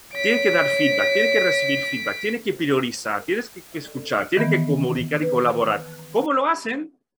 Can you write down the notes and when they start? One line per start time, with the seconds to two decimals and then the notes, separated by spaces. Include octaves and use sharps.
0.15 C#5 B6 D7
4.37 D#3 E3 B3
5.23 B4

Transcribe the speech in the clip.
tiene que dar feedback, tiene que recibir feedback, tiene que priorizar, tienes que, escuchar, tiene que comunicar y colaborar. ¿Cómo lo hacen